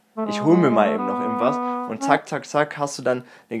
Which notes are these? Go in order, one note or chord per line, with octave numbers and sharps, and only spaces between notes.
A3
G#3
G#3
G#3
A3
B3
C#4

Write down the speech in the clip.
ich hole mir mal eben noch irgendwas und zack, zack, zack, hast du dann den